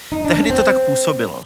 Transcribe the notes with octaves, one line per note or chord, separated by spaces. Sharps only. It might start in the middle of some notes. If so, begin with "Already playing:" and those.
D#4
D4
C#4
C4